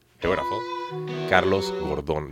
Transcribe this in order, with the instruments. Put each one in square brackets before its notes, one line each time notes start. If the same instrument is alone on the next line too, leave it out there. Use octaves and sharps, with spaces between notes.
[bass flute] C4 [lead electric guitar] B4 [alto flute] D#5
[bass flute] F4 [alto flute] B5
[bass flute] D#3 [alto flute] F#4
[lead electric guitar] B3 E4
[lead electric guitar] F#3 [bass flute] G4 [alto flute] B4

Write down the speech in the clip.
geógrafo Carlos Gordón.